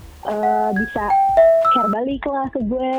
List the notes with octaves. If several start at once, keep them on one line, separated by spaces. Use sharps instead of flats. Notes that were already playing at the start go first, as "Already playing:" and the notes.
F#5
G#6
G5
E5
E6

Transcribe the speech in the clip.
uh, bisa care balik lah ke gue.